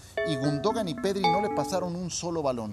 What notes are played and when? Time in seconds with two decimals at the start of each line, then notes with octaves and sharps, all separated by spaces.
0.17 G#4 E5
0.44 C#4
0.70 B3
0.97 B3
1.24 A4 G#5
1.51 D4